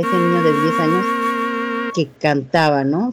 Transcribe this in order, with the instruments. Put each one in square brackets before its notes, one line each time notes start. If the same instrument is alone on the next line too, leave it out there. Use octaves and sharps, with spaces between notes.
[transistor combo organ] A#3 C4 A#4 [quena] C#6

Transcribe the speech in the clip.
ese niño de 10 años que cantaba, ¿no?